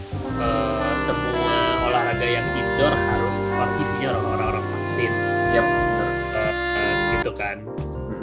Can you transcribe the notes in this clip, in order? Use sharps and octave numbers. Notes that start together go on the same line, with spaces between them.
C3 D#3 G3 C4
D4
E4
F4
A#2 G3
F#4
F#4
C3 D#3 G3 F4
F4
D3 G3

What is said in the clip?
eh, semua olahraga yang indoor harus isinya orang-orang vaksin Yap, bener. Eh, gitu kan Mhm.